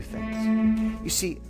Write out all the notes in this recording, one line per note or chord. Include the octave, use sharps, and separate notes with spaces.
A3